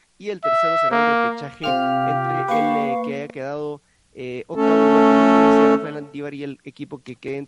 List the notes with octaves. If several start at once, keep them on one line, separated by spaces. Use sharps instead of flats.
E5
A#3
C3 F4 G4 F5 F6
A#3 B4 F5 C#6
A3 C#4 A4